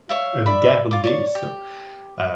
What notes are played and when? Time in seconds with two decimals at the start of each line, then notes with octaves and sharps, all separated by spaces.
0.09 C#5 E5 F5
0.46 D5 E5 B5
0.91 F4 D6
1.04 C#5 D5 C#6
1.35 G4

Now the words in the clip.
garder ça.